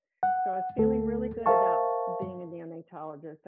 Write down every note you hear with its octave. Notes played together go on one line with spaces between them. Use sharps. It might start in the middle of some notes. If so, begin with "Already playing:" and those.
F#5
D2 A3 A4
A#4 C5 E5 F5 A5 C#6